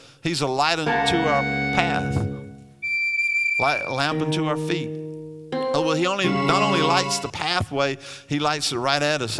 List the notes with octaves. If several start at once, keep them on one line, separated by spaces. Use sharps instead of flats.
C#2 A#3 F#5 A5
D7
D#3
C4
C#3 G3 F5 B5 C#6 E7